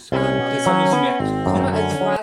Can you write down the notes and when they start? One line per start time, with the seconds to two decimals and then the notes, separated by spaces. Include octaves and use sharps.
0.12 C2 C#4
0.39 B2
0.66 F#3
0.93 B3
1.20 G#1 C4
1.46 F#2
1.73 D3 C#4
2.01 F#3